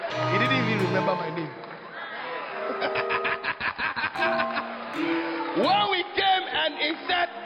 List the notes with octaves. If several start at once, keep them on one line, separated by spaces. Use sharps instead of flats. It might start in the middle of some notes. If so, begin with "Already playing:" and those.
B2 G#4 A#4 D#5
F3
E4 F#4 A4 C5
G#3 A#3 G4 A#4 D#5 E5
A#3 F4 E5 G5
D4 E4 B4
C3 G3 D#5 G#5